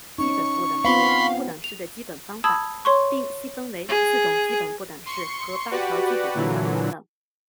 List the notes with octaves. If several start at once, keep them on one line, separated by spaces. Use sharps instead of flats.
C#4 D#4 C#6
B3 C4 F4 F5 B5 C6
F7
A5 B5 D#6 E6 G#6
C#5 C6 C#6
G#4
C6 C#6 C#7
F#4 G4 B4 D5 F#5
A#2 D3 E3 F#3